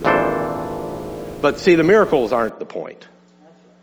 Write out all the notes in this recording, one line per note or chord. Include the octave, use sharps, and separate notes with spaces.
G#1 A#2 E3 D4 A4 C5